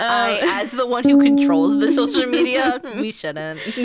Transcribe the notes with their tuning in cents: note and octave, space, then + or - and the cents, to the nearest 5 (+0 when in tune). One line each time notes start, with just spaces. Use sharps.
C#4 +25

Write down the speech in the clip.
Um, I, as the one who controls the social media, we shouldn't.